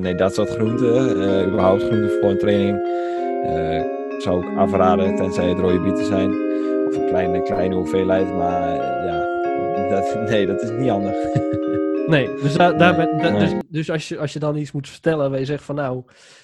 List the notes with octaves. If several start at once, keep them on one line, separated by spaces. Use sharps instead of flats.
F4 A#4 D#5
F4 A#4 D#5
C4 D#4 G4
C4 D#4 G4
A#3 F4 C5 D#5
A#3 F4 C5 D#5
F4 G#4 C5
F4 G#4 C5
F4 C5 F5
F4 C5 F5
C4 G4 C#5 F5
C4 G4 C#5 F5
C#4 G#4 D#5
C#4 G#4 D#5
G#3 C#4 G4
G#3 C#4 G4
A#3 C#4 G#4 D#5
A#3 C#4 G#4 D#5
C4 D#4 G#4 D#5
C4 D#4 G#4 D#5
D#4 G4 C5 D#5
D#4 G4 C5 D#5
C#4 G4 C#5 F5
C#4 G4 C#5 F5
A#3 D#4 A#4
A#3 D#4 A#4
C#4 G#4 C#5 F5
C#4 G#4 C#5 F5
F4 C5 F5
F4 C5 F5
C#4 G#4 C#5 F5
C#4 G#4 C#5 F5
F4 G#4 C5 D#5
F4 G#4 C5 D#5
D#4 A#4 C#5 F5
D#4 A#4 C#5 F5
D#4 G4 C#5
D#4 G4 C#5
C#4 G#4 D#5
C#4 G#4 D#5
D#4 A#4 F5
D#4 A#4 F5
G3 A#3 F4 G#4 C5